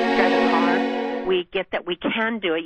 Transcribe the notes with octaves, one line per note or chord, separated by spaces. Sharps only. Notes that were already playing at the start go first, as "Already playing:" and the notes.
Already playing: A#3 C#4 F#4
B4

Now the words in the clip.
drive a car. We get that we can do it.